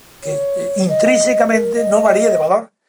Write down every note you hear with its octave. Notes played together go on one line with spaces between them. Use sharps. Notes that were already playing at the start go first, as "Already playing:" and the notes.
C#5
D#5
A#4
D#5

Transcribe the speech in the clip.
que eh, intrínsecamente no varíe de valor,